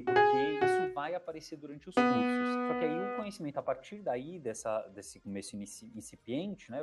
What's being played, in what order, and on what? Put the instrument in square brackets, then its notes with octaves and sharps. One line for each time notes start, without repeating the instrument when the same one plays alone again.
[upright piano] F#4
G#4
F#4
B3